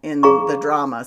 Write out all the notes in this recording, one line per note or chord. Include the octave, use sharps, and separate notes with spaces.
G#4 F5 A#5 C#6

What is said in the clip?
in the drama.